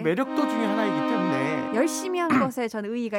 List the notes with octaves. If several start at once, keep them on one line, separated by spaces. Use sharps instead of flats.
C4 D#4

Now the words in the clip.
매력도 중에 하나이기 때문에. 열심히 한 것에 전 의의가.